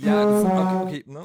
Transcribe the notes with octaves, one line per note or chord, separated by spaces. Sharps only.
G#3
F#3